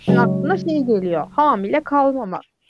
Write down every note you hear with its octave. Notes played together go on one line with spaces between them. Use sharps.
C#3 F#3 G#3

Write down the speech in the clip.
aklına şey geliyor. Hamile kalmamak.